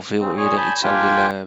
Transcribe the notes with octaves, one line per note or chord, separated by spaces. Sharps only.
C#3 C4
A#2 G#4 C#5
G#5 A5 B5 G6
A#3 D4 F4 G4 G5 G#5